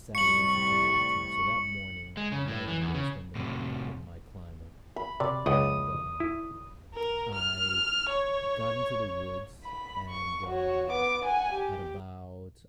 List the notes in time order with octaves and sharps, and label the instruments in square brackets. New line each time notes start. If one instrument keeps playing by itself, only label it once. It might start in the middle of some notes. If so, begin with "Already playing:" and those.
[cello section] A2 C3 G3 [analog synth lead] C#6 [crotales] C#7 F#7
[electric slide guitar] G#3
C#3
A2
E3
E2
C#3
[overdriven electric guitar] A2 C3
[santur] B5
[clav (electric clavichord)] C3 [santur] D5
[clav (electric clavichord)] C#2 F#5 G5 [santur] D#6
[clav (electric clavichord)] E4
[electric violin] A#4
F6
C#5
[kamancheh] B5
C#6
F#4 C#5
B3 D6
F#5 G#5
G4